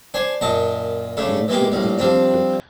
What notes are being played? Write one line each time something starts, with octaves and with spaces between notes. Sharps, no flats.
D4 C5 G#5
F#2 A#2 D#5 A5
A2 C#3 A3 D4
E3 G#3 A#3 G4
A#1 A2 G3
F3 G3 C4 D4